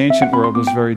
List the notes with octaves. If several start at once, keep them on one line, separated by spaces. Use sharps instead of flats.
C4 E5
F#5
C4 B5
C6
B3 D6
G5